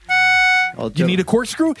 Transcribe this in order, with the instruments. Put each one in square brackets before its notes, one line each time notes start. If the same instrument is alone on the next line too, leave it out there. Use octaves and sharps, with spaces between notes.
[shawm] F#5